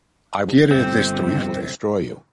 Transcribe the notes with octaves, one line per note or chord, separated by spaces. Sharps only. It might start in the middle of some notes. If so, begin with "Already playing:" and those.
G1 C3 C4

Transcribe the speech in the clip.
Quiere destruirte.